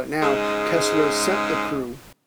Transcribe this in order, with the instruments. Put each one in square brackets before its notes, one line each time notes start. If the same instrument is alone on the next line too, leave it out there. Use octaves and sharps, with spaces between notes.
[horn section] G#2 C#3 G#3